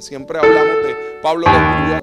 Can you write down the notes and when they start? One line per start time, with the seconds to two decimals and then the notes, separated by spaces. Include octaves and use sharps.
0.43 A4
1.46 D#2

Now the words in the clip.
Siempre hablamos de Pablo le escribió a